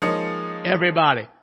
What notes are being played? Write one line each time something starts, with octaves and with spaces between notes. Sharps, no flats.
F3 G#3 A#3 D#4 C#5 C#7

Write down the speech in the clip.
Everybody.